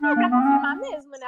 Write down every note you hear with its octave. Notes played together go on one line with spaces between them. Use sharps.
D4
A#3
B3
C4
C#4